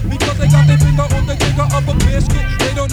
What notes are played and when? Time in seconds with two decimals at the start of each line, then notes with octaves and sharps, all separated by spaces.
0.04 F3
0.43 D3
1.13 C2
1.43 C#3
1.93 E1 F2
2.14 D1 C3